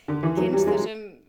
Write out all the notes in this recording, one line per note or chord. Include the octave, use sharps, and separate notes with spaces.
D3
E3
F#3
G3
G#3